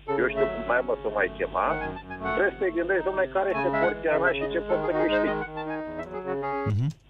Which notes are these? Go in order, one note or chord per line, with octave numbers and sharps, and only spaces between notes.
C#3 A4
A3
E5
F#3
C#4
C#3
A3
F#2
A3
D#3
F#5
F#2 G#5
A5
F#2
G#5
A3 F#5
C3
A3
E3
D#4
C3
A3
C#3 G#5
G#3 E5
F#5
E3
C#3 E5
E5
C#3
D#5
G#3
D#3 A4
G#4
D#4 F#4
G#4
G#3 C5
D#3 D#5
F#5
D#3
A5
D#4 G#5
E2
E5
F#3
G#4
C#3 F#4
C#4 G#4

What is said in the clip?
eu știu cum mai să mai chema, trebuie să te gândești, domnule, care este porția mea și ce pot să câștig. Uh-huh.